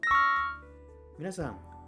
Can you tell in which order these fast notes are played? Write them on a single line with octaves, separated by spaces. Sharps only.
A#6 E6 C#6 F6